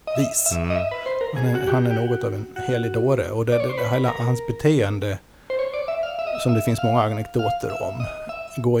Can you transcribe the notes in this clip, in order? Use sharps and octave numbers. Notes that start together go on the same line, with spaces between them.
D#5
E5
E5
D#5
E5
B4
C5
A#4
G#4
F#4
G4
G4
F#4
F#4
D5
C#5
C5
B4
A#4
C5
C#5
D5
E5
F5
E5
D#5
E5
E5
F5
F5
E5
D#5
E5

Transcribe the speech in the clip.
vis. Mm. Han är, han är något av en helig dåre. Och det, det, hela hans beteende, som det finns många anekdoter om, går